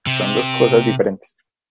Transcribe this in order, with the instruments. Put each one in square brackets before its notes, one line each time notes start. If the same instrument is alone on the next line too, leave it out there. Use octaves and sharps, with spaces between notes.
[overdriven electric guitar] C3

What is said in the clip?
Son dos cosas diferentes.